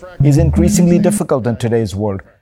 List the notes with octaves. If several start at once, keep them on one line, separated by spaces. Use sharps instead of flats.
C#3
D#2
G#3
F3
G#3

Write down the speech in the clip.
is increasingly difficult in today's world,